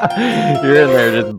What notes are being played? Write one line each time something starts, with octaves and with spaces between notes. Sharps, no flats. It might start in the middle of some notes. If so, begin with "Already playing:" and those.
Already playing: F3 A#3 F4
G5
F5
E5
C5
A#4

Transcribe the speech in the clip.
You're in there just